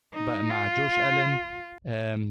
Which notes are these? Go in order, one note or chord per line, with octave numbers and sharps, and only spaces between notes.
D#4
F4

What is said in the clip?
مع جوش ألن.